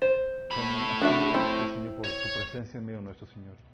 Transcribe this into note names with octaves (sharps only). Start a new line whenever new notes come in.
C5
A2 B5
D4 F#4 E5
C4 E4
C#5